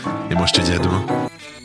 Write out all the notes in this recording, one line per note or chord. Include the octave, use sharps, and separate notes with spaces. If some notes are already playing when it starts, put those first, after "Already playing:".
A1 G#2 C#6
E5 F5 G5 A5
C4 C#4 D#4 F#4 A4
C3 D#3 F4 G#4
G#1 B2 D#3 B3 C#4 F#5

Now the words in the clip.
et moi je te dis à demain.